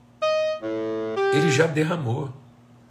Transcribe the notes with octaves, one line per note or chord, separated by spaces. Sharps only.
D#5
A2
G4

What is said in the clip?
Ele já derramou.